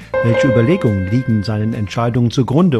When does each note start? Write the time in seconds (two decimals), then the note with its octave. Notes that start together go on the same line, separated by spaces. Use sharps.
0.14 C5
0.34 C5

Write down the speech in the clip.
Welche Überlegungen liegen seinen Entscheidungen zugrunde?